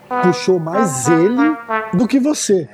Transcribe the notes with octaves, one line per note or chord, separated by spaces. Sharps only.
B3
C4
B3
A#3
A3